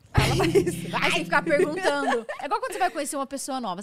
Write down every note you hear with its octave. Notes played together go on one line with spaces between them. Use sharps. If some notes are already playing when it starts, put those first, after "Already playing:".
C3 E3 F#3 C4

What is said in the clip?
Fala mais. Aí você fica perguntando. É igual quando você vai conhecer uma pessoa nova.